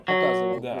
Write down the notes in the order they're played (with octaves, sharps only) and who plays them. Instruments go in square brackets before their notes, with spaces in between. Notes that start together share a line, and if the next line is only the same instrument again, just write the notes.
[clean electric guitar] F#3